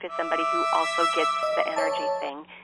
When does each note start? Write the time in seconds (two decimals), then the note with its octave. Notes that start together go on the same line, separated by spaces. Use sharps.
0.09 E5 D6
1.43 D#5
1.76 C#5 A5